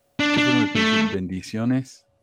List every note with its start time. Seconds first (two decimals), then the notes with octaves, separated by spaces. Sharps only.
0.20 D4
0.37 D4
0.75 A3